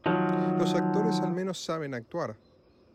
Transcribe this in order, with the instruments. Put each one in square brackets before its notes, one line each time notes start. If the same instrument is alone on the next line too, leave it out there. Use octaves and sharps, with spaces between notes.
[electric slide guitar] D#3 F3 F#3